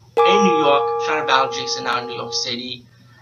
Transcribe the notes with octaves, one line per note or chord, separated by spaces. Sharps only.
A#4 G#5 D6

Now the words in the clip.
in New York trying to battle Jason out in New York City.